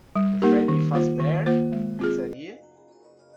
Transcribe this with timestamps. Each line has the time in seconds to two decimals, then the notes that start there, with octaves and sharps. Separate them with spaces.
0.16 G3
0.42 A#3 D#4 G4 A#4
0.68 D#3
0.94 A#3 F4 C5
1.20 D#3
1.46 A#3 F4 C5
1.72 G#3
1.99 C4 F4 G#4